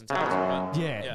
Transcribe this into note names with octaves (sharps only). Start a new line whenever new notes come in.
C#3
F#3
D#3
B2
F#2